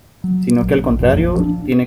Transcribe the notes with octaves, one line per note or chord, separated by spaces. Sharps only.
F#3
A#1
E1 A#1 F#2
F3
D4